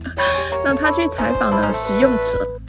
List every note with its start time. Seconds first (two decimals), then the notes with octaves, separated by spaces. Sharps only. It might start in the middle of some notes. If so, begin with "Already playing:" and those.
0.18 G3 C#5
0.35 G#3
0.51 A#3 C#5
0.84 D4 E4
1.18 C#4 D#4 C5
1.51 D4 E4
1.63 C#4 D#4
1.74 A3
1.85 B4